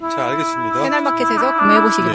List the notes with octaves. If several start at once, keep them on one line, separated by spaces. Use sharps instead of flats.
E4
D4
E4
D4
E4